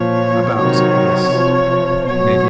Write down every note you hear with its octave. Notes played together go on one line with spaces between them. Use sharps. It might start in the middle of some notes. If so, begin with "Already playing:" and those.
Already playing: A#2 F3 C#5
C3 D#3 F#3 C#5
C3 F3
B2 F#3 C#5